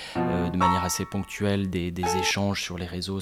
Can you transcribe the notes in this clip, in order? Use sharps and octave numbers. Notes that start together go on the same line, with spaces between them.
B2 F3
A5 A#5 C#6 E6
A4 G#5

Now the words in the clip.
euh, de manière assez ponctuelle des, des, échanges sur les réseaux.